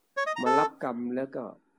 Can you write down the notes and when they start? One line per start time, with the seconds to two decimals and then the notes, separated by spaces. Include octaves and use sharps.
0.17 C#5
0.27 D#5
0.36 A#5
0.46 A4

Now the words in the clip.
มารับกรรมแล้วก็